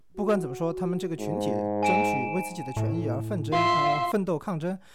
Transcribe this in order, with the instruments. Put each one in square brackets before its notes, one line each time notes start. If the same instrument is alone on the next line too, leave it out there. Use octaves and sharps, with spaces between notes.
[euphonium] F#4
G#2
[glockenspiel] G#5 D7 E7
[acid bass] A2
[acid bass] F4 [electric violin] E5 C6 [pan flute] F5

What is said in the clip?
不管怎么说，他们这个群体争取为自己的权益而奋争，而奋斗抗争，